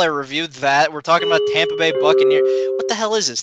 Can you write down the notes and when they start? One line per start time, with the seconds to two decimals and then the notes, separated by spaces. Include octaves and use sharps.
1.19 G#4 F#7
1.90 G4 C5